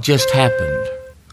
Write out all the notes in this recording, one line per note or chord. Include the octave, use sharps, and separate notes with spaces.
C5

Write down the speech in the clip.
just happened?